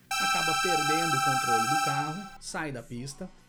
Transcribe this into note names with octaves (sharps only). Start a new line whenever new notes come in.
G5 E6